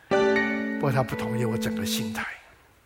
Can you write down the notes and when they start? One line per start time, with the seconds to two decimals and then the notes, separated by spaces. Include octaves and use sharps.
0.11 A3 C#4 G4 D5 A5 F#6
0.36 A#6 C#7
1.12 A3 B4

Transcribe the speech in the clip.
不过他不同意我整个心态。